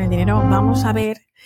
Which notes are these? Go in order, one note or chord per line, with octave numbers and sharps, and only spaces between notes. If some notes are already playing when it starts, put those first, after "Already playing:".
Already playing: A#1 G#2
C4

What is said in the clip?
el dinero, vamos a ver,